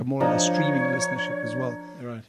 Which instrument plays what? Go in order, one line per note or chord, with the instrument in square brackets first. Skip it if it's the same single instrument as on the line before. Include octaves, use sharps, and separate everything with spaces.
[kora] F3 D#4 [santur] D4 A#4 A#5 [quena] C#5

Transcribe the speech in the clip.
up more of the streaming listenership as well. Right.